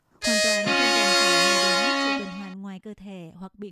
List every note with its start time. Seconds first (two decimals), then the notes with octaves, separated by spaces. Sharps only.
0.23 G#4 D#5
0.67 C#4 F4 D#5